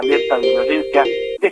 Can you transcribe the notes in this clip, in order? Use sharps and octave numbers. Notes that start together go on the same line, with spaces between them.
G4
F4 A#4
G4 C5
G4
F4 A#4